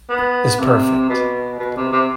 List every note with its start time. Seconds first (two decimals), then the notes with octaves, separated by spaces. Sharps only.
0.09 B3
0.60 C3
1.10 B2
1.59 B2
1.76 C3
1.93 C3